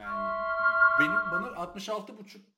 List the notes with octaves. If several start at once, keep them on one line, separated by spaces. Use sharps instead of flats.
E5 C6 C#6 F6